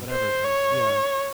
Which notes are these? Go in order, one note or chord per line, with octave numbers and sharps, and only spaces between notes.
C5
C#5